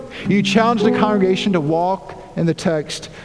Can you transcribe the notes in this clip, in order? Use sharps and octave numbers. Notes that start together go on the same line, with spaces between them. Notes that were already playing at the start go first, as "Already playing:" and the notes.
C#3 G3
B3 G#4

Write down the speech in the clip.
You challenge the congregation to walk in the text